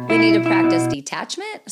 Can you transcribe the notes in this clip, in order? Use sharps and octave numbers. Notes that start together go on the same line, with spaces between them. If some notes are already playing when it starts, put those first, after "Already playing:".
Already playing: B2
E4
E4
B2